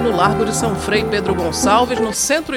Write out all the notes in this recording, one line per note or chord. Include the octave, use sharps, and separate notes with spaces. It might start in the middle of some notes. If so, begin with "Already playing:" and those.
Already playing: D#2 C4 G4
D#2
E2
A3
E2
C4
A4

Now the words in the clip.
no Largo de São Frei Pedro Gonçalves, no centro